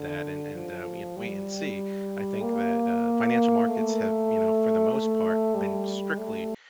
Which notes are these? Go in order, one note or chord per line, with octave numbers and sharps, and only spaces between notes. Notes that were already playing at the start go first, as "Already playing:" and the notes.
Already playing: D3
F3
G3
A#3
A3
A3
G3
A3